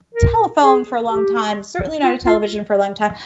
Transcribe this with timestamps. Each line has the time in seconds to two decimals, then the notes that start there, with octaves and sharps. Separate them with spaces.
0.15 A#4
0.62 G#4
1.09 G4
2.03 F4
2.26 F4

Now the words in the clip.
telephone for a long time, certainly not a television for a long time.